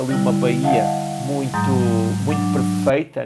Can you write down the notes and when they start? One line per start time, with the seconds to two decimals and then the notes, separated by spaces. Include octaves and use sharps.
0.09 D3 G3 E4
0.63 D#5 F5 F#5 A5
1.54 G#2 F#3 G#3 A#5 D#6 G6
2.30 F#3 D4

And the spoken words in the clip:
ali uma baía muito, muito perfeita,